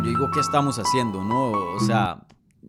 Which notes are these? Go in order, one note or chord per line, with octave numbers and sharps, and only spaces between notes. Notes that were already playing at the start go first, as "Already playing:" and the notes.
Already playing: F#2 E3 C#4 E4 E6
E6
C#6
E6
B5
B5
C#6
B2 G#3 E4 C#6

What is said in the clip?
yo digo, ¿qué estamos haciendo, no? O sea,